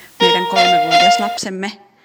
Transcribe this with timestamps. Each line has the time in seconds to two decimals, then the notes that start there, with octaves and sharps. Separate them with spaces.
0.20 A#4
0.56 F5
0.91 F5